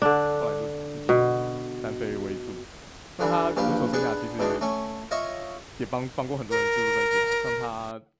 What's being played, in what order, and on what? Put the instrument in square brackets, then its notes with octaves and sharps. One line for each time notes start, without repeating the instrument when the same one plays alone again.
[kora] D3 D4
B2
[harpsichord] D3 E3 G3
A#1 G2 G4 B4 F5
B3 D4 G#4 B4
E2 B2 G#3 D4
A3 C#4
F4 C#5 D#5 E5
[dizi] A#4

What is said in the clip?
后来就自自己。单飞为主，那他鼓手生涯其实也帮帮过很多人制作专辑啊，像他